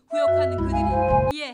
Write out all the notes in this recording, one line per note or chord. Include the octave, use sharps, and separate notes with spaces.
E5
F#2 F#4 D#5
B1 G#3 E4 B5
F5 G#5
B1 C5
C#2 A#2 C6